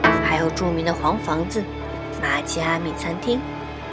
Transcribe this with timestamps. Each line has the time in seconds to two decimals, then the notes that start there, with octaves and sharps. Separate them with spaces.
0.04 E3 A3 D#4 E4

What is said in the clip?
还有著名的黄房子——玛吉阿米餐厅。